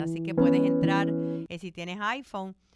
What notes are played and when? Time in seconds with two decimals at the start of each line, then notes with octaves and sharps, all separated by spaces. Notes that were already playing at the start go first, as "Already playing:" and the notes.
Already playing: E3
0.37 E3 B3 C#4
0.82 E3